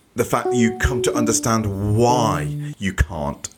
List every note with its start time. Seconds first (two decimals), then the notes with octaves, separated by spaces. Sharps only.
0.45 F#4
1.15 D4
2.09 D3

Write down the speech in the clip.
the fact that you come to understand why you can't